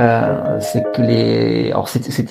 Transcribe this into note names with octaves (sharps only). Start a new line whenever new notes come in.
D#5
D#4 G#4 C5 F5
D#5
F5
D#5
D#4 G#4 C5
D#5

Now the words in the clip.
c'est que les alors c'était